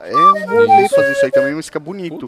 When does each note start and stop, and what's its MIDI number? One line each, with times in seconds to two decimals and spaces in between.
0.14 0.31 86
0.33 0.44 75
0.46 0.64 70
0.68 0.84 79
0.92 1.24 73
1.33 1.48 73